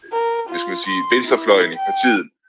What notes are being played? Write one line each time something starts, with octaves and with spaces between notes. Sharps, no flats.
A#4
F4
C6
E4
G5